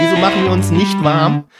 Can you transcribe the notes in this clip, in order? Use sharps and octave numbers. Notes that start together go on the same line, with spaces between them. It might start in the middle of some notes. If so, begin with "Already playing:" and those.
Already playing: E4 E5
C4
G2
G3
D3